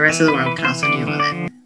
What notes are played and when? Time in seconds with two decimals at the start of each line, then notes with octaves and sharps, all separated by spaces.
0.09 E3
0.28 B4
0.34 E3
0.46 B4
0.58 E3
0.65 C5
0.83 D3 D5
1.07 D3
1.20 D5
1.32 F3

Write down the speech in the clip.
rest of the world can also deal with it.